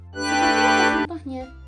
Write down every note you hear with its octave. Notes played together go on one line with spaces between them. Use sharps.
A3 D4 G4 B4 F#6